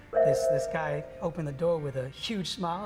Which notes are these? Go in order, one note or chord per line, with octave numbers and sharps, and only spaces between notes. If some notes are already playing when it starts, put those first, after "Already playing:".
A#4 C5 C#5 D#5 E5